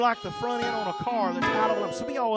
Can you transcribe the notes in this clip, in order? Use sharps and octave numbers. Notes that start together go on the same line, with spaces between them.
G#4 G#5
G4 F#5 A#5
A#3 C4 G4 G#5
B3 E4 F4 G#4 A4 B4 C5 E5